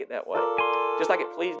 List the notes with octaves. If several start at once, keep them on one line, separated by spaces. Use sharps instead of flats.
F4 A4 A#4 D5
G#5 C6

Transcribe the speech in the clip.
it that way. Just like it pleased